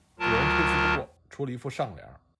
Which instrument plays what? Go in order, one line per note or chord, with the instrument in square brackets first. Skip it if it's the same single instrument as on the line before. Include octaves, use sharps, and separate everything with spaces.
[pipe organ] D2 F#3 F4 A#4 A5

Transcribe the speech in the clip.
有人推辞不过，出了一副上联